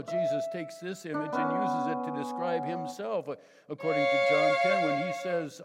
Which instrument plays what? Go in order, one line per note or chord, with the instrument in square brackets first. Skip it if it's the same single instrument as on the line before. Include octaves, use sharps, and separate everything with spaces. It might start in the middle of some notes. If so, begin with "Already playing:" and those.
[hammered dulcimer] E5
D4
B3 C#4
[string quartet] C#5 F5